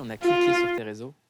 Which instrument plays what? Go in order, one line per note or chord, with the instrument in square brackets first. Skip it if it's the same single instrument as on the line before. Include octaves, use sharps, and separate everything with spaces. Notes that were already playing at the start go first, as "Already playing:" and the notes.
[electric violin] F4